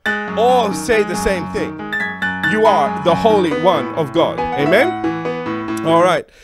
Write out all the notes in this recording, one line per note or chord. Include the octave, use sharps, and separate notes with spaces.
G#3 F#6 A6
F#2
F#2
D#3
G#3
F#2
F#2
D#3
G#3
A6
F#2 G#6 B6
F#2 F#6 A6
D#3 F#6 A6
G#3 G#5 B5
F#2
F#2
D#3
B3
A2
A2
E3
B3 G#5
F#5
A2
E5
A2 F#5
E3
B3
A2
A2
E3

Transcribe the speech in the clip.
All say the same thing you are the Holy One of God. Amen? All right.